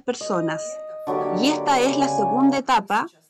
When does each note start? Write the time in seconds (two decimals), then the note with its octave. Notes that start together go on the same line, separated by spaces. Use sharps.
0.21 D#5
1.07 D3 F#3 A#3 G4
1.91 C#3 G#5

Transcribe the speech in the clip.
personas. Y esta es la segunda etapa